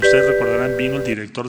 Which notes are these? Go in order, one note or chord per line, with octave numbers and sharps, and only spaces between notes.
G4 B4 D5 G6 B6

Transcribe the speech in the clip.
ustedes recordarán, vino el director